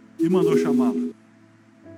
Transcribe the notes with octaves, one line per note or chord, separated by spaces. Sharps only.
E4
F#4
G#4
B3